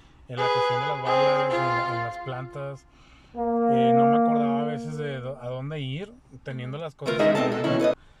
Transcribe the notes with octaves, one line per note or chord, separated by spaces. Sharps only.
G#4 B4
C4 G#4
F4
A#3
E3 A3 F4 A#4
G#3 C#4 D#4 G#4 D#5 E5
A#2 B3 C4 A4 A5
A4
B2 E3 A#3 C#4 E4
A4 B4 C#5 D#5